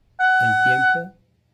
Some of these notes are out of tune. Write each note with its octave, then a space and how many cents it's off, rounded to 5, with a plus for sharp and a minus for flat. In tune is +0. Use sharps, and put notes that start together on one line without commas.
F#5 +20